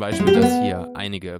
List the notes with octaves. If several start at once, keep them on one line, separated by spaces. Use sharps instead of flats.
E4
G#3
G4
A#3
B3